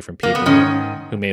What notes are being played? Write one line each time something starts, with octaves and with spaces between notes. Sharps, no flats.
A#3
B3
G#2 D#3 C#4